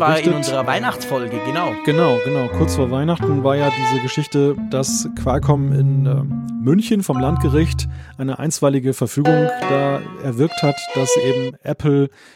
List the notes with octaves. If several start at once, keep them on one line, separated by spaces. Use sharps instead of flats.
E4
B2
B3
D#4
B4
F2
A2 G4
A4 A5
A3
A#3
D#1
C#3
A#3
D#2 C3 F#5 C6
B3
F#3
F5
B4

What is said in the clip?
war in unserer Weihnachtsfolge, genau. Genau, genau. Kurz vor Weihnachten war ja diese Geschichte, dass Qualcomm in äh, München vom Landgericht eine einstweilige Verfügung da erwirkt hat, dass eben Apple